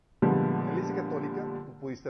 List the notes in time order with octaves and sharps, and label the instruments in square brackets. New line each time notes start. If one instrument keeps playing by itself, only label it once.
[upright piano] A#2 D3 F3 G3 G#3 B3